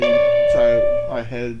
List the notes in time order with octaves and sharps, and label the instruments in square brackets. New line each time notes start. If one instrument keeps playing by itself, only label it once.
[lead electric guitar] C#5 D5